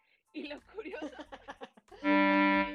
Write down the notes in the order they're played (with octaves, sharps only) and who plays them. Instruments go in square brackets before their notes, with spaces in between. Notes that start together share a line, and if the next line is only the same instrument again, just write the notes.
[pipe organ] G3 [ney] D4